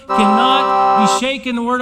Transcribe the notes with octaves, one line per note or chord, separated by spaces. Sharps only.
G3 C4 G4 E6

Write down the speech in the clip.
cannot be shaken, the Word